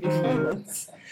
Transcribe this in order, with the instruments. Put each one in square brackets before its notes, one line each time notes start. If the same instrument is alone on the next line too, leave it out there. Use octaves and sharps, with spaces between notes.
[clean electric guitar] D#3 F#3 [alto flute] C5
[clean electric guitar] F3
C3 D#3
[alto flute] A#4